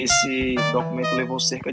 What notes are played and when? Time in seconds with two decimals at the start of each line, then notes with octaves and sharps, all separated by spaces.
0.10 C#3 F5
0.41 D#3
0.49 D3
0.56 D#3 D5
0.80 E3
1.03 D#5